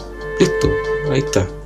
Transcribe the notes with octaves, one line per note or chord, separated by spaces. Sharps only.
A4 C5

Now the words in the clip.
Listo, ahí está.